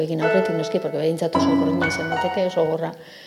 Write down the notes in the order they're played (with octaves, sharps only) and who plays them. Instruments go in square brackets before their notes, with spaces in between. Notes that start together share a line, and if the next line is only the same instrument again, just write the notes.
[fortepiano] A4 E5 F#6
[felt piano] F#2 [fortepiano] C3 E4 B5
[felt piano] F#6 C#7
[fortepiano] F#5 A#5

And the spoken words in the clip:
egin aurretik, noski, porque behintzat oso gordina izan daiteke, oso gorra.